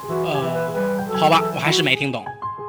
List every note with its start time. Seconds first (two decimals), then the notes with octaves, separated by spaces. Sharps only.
0.09 E3 F#4
0.31 G4
0.42 E3
0.52 B4
0.74 G3 B4
1.06 F#3 A4
1.38 E3 A4
1.66 E4
1.71 F#4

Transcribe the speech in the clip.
呃，好吧，我还是没听懂。